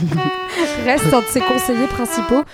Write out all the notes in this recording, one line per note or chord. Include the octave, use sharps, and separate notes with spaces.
F#4
D4
A4
F#4
G4
E4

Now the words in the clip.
reste un de ses conseillers principaux.